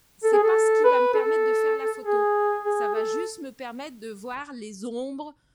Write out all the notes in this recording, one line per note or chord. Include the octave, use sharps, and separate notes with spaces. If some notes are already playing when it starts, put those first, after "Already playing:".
A4
G#4
A4
B4
A4
G#4
G#4
A4